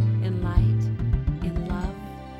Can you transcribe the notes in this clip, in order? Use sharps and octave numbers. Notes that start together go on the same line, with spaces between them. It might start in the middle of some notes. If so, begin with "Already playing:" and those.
Already playing: A2
G#2
A2
A#2
C3
D3
E3
G#3
G3
G#3